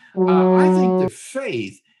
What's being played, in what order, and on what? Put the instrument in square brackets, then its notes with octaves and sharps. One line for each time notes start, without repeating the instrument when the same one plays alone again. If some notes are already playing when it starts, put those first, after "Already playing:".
[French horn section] F#3